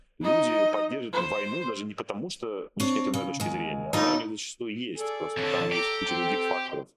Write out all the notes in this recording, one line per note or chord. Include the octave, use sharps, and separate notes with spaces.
D#4 D#5
C5
C4 D4 C#5
C#3
D#2 G#3
D#2 D3 D#4 F4
G#4 A4 D5
F2 D3 C#5 A5
G4 A#5 D6
C4